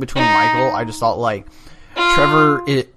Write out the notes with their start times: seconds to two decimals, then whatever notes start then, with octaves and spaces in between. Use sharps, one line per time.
0.16 D#4
1.97 F4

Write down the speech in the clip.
between Michael, I just thought like Trevor, it